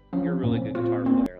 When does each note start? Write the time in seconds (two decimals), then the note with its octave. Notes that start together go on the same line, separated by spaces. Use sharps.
0.13 F3 C#4
0.43 A#2 C4
0.75 C4 F4
1.05 A#3 C4